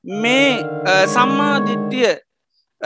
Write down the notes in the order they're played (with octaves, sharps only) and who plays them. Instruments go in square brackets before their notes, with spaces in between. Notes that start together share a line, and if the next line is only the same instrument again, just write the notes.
[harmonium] D3 D#3 [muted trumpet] F5
[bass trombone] G#3 [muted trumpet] C#5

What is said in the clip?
මේ සම්මාධිට්ටිය